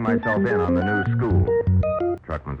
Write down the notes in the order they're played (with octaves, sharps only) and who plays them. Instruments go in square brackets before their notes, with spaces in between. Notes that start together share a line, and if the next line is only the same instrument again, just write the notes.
[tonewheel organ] A#3
A5
G3
G#4
C4
F#5
A#2
F#2
A#4
F#2
D#5
F4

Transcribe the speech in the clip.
myself in on the new school. Truckman's